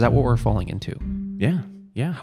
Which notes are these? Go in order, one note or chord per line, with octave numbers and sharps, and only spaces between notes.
D1 A#2
E3
G3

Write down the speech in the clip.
that what we're falling into? Yeah. Yeah.